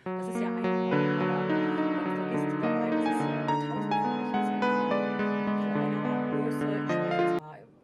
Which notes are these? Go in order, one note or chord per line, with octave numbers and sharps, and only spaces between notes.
F#3
A#3
F#3
D3 B4
F#3
D#4
D#4
F#3
D3
A#3 D#5
D#4
G#5
D3
D3 A#5
G#3
G#5
B3
G#3 F#5
B3 B4
G#3 D5
G#3
G#3
D3
B3
D3
D3
F3 D#5
F5
F4